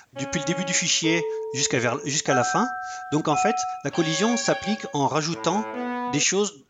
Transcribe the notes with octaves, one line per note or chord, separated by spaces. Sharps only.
C#4
A4 A#5
F#5 E6 G6
F#5 E6 D#7
C#5 G5
A2
B3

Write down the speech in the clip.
depuis le début du fichier jusqu'à la fin. Donc, en fait, la collision s'applique en rajoutant des choses